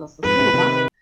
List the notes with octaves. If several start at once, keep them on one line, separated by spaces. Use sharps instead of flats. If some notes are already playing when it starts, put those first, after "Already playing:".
F2 G#2 B4
G#2 C3
C3 D#3